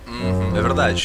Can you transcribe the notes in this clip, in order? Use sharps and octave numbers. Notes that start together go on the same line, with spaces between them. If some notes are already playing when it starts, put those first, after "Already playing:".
F#2
F2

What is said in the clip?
Uhum, é verdade,